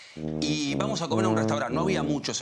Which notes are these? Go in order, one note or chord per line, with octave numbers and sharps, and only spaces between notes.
D#2
C#2
A2
D#2